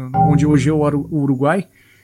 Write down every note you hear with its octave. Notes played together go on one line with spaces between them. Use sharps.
D2 A#2 E3 G5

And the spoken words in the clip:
onde hoje é o Uru- o Uruguai.